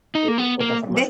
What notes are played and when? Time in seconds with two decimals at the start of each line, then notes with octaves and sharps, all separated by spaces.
0.15 D#4
0.28 A#3
0.38 B3
0.60 A#3